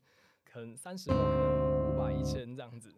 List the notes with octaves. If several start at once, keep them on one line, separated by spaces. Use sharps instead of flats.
D2 G#2 C3 C4 C5